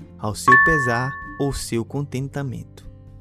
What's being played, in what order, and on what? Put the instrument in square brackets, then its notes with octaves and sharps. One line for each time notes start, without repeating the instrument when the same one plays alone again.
[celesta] C#6 A6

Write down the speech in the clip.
ao seu pesar ou seu contentamento.